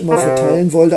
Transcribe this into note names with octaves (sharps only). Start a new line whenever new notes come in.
A#3
F3
C3